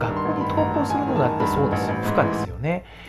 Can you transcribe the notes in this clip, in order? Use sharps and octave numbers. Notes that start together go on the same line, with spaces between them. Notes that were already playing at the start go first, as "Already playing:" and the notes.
Already playing: D#3 A#5
G2
C6
A1
D#3 B5
A1 A#5
A1 A5
A1 G#5
D#3
A5
D#3
G2 B5
G2
A1
A1
G#2
E3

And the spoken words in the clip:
学校に登校するのだってそうですよ。負荷ですよね、